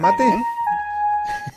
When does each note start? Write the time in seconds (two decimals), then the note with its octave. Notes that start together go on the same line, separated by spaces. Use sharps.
0.03 A#5
0.66 G#5
1.29 G#5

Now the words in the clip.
mate?